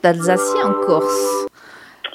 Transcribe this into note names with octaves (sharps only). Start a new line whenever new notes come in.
D4 G4 B4 D6 F6
E6 G6
D6 F6
C6 E6
B5 D6